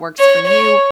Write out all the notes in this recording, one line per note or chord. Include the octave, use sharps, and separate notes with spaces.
C#5
C#5